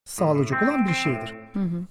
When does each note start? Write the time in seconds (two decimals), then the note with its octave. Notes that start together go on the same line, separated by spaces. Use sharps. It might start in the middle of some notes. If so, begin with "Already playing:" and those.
0.18 A2
0.35 A2
0.53 C4
0.71 C4
0.88 C4
1.05 A2